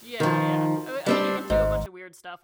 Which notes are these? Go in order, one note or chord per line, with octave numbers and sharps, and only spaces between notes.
D#3 F3
G3 C4 D4
G#1 G#2